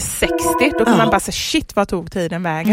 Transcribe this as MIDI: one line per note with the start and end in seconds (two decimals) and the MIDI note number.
0.23 1.19 64
0.23 1.19 65
0.23 1.19 71